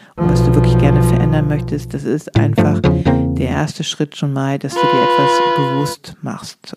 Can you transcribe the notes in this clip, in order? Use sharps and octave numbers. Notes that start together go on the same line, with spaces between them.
B1 F3
A2
G2 F3 A3
E2 C#3 F3
E2 C#3 A#3 C4
F4 B4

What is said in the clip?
und was du wirklich gerne verändern möchtest, das ist einfach der erste Schritt schon mal, dass du dir etwas bewusst machst.